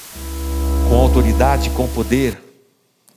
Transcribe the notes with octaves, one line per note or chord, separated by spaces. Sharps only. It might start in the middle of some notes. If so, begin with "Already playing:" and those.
C#2 E4